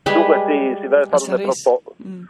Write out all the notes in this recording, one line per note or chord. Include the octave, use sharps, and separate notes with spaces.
G3 G#3 B4